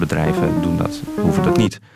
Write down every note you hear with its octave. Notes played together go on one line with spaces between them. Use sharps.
F#3 F#4
F3 F4
D#4
D4
D#4
G#3 G#4
G3 G4
F#3 F#4
F3 F4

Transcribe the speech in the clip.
bedrijven doen dat, hoeven dat niet.